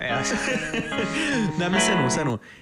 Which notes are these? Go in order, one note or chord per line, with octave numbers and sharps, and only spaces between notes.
G#3 C#4 G#4
D#3
G#3 C#4 G#4
D#3
F#3 A3 E4 B4
D#3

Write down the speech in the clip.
Ja, Nei, men se nå, se nå.